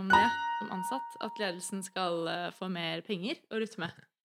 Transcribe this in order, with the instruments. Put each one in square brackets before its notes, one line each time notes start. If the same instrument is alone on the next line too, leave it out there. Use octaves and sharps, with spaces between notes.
[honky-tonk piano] A#5 F#6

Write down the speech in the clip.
om det som ansatt? At ledelsen skal eh, få mer penger å rutte med.